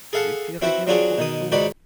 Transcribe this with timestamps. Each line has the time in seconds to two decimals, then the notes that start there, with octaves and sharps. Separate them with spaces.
0.13 G#4 A4 F5 F#5 A5
0.62 C4 E4 F#4 B4
0.87 F#3 C4 D4 F4 F#4 G#4
1.18 B2 D#3 D#6
1.52 C#2 G#2 D#3 F#4 D5 B5